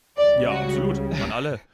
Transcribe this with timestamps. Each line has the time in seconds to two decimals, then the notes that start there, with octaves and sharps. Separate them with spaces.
0.18 C#2 C#3 G3 D5
0.50 F#4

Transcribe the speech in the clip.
Ja, absolut. An alle.